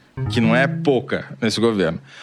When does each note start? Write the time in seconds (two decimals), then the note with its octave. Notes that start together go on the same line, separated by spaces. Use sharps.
0.17 C3
0.26 G#2
0.35 A#2
0.44 E3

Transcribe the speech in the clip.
que não é pouca nesse governo.